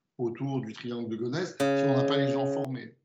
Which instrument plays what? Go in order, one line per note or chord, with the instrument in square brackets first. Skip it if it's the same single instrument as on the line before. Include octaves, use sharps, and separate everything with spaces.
[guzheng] C#3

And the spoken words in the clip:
autour du triangle de Gonesse si on n'a pas les gens formés.